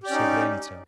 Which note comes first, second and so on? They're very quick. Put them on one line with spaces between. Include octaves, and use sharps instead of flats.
G4 D5 C#4 D#4